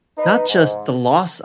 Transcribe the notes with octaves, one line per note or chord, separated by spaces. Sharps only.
D#4 B4
G#2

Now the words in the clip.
not just the loss.